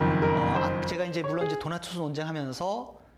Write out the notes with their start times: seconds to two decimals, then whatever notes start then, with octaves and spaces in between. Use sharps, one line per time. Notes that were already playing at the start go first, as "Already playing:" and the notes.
Already playing: F#1 F2 D#3
0.22 A#4
0.55 C5
1.24 C#5
1.41 G#4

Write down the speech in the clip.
어, 아, 제가 이제 물론 이제 도나투스 논쟁하면서